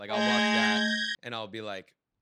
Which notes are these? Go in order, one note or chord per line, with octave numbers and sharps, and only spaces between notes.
G#3 A3 D#5 G6 G#6 A#6